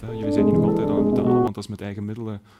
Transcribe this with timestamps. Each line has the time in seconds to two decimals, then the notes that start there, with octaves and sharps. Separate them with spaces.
0.08 A4
0.23 D4
0.37 G#3
0.53 E3
0.67 A4
0.82 D4
0.97 G#3
1.12 B2
1.26 F#4